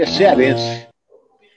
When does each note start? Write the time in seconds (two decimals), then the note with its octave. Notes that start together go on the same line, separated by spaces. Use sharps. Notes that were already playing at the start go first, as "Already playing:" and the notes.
0.06 E2
0.15 G2
0.25 F2
0.34 E2
0.43 A#2